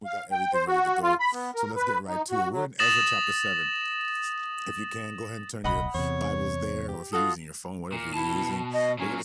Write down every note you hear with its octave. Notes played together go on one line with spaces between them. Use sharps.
F5
G5
C5
F#4
F4
B5
B3
A#4
B4
D#4
F#4
F#3
D#6 A6 A#6 E7 F#7
D1 B1 D#5 F#5 B5 D#6
E2 C3 C#5
G4
F4 F#4 A4 D#6
A#2
B2 E4 A5
D#5
A#2 F#3 C#4